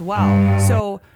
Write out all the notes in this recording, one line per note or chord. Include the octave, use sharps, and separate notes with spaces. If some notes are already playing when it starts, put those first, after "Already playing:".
G2